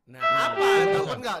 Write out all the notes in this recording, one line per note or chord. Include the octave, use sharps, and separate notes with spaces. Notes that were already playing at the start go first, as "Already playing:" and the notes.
E5
G4